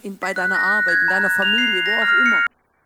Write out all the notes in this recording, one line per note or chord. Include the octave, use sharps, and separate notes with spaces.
B6
F#6
A#6
F#6
G#6
A#5
F#6
F7
C7
A#6
F6
C#7